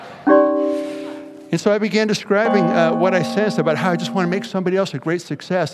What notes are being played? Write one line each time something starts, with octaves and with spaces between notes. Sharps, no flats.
C#4 D#4 G4 D5 C6
A#3 C5 D#5 G5 G#5 C#6